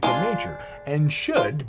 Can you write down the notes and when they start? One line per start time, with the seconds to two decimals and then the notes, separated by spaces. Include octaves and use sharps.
0.03 G#3 D4 F4
1.37 F4